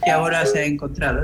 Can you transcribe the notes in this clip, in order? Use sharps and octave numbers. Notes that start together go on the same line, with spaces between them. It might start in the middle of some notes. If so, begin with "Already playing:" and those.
F5
C#4 G5
G#4 C5